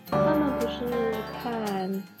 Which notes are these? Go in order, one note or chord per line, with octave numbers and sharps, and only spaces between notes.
D2 D3 G3 D4
C4
A3
A3
G3